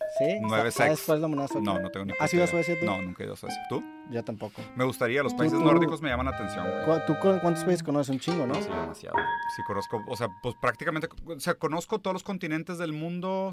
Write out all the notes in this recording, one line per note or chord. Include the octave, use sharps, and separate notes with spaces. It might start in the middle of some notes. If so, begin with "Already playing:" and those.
D#5
E5
B5
G4
A#4
C6
E4
D5
C5
F#5 G5
D#4
C4
B3
E4
D#2
G#2 D#5 G5
A#4 C5 C#5
E3
G4 A#4
G#3 F4
E2 F#3 A3
A#5 G6 G#6